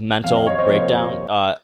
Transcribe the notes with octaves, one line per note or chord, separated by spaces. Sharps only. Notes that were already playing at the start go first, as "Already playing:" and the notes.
F2 F5
D#5
C#5
C5 D#5
C3 F3 A#3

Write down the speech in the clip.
mental breakdown, uh,